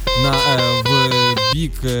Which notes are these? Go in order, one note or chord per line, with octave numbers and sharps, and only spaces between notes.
C5
B4
C5
B4
B4
C5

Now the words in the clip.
на в бік